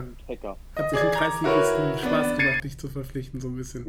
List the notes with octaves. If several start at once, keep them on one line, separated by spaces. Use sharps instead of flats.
D#5
G#4 D5 G#6
A#5 D6
E4 F#4 A#4 B4 C#5
B3 D4
G#6 A6 C7 C#7 D#7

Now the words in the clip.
und Hacker. Hat sich ein Kreisligisten Spaß gemacht, dich zu verpflichten, so ein bisschen.